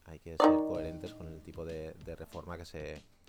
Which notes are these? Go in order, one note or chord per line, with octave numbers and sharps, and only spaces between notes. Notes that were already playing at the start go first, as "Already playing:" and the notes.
D#3 D#4 D5